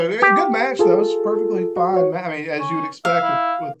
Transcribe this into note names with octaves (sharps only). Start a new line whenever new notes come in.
G4
F4 G#4 A4
F#4
F#4 C#5
C#4
E5 F5
E4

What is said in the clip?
eh, good match though. It's perfectly fine. I mean, as you would expect with, with,